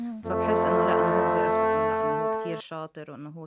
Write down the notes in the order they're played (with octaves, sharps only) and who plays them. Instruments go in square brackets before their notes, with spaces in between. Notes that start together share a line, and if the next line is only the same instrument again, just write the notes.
[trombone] F2 [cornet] A3